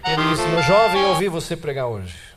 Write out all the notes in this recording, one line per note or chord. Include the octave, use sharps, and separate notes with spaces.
F#5 A#5
D#3 G4 C6
F3 A3
F5 A5
C#5 G5 G#5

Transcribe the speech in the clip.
Ele disse: "Meu jovem, eu ouvi você pregar hoje.